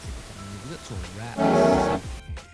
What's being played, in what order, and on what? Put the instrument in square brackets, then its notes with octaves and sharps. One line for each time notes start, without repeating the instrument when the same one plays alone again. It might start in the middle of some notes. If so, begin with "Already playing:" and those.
[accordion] E2 D#3 F#3 A3 C#4